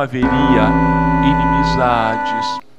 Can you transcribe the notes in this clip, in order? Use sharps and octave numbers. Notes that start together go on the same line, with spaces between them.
A1 C#3 C4 D4 B4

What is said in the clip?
haveria inimizades,